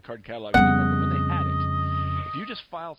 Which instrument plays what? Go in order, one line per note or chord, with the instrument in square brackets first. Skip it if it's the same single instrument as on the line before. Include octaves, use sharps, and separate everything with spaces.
[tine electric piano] F2 C#3 [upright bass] G3 B3 [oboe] D#5 [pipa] F#5